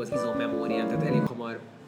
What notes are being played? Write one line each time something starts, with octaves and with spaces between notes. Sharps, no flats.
B4 D5
C#4
F4
A3 E4 G#4 A#4 C#5 F5
D#3 F3
D3 G#3 A3 D#4 G#4 B4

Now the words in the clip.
az izommemórián, tehát elég hamar